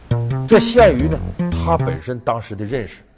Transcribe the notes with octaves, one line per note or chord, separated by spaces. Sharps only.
A#2
C3
A#3
C#2
D#2
F1
F3
E2
C3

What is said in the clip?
这限于呢她本身当时的认识，